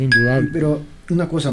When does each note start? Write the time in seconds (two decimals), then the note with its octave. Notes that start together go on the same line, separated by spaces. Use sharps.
0.12 G#6